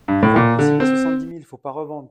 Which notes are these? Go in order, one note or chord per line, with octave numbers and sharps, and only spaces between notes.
G2
A2
A#2
D3
C4